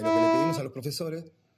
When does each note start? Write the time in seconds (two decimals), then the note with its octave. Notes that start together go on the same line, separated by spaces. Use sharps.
0.03 E4